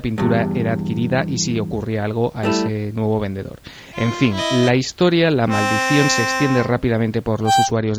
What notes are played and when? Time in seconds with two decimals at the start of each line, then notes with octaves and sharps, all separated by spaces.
0.18 E2 G2
2.43 G3 A3 E4
3.94 F4
4.33 E4 D#5
5.47 C4
7.47 G5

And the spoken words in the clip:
pintura era adquirida y si ocurría algo a ese nuevo vendedor. En fin, la historia, la maldición se extiende rápidamente por los usuarios